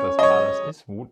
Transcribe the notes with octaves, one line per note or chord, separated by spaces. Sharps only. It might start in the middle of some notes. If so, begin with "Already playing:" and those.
Already playing: C#4 C#5
D#5
C#5